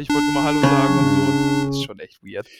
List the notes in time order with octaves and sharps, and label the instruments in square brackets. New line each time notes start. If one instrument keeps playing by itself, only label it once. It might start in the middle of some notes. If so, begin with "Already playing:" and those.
[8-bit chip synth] D4
[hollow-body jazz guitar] C#3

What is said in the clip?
ich wollte nur mal Hallo sagen und so. Also das ist schon echt weird.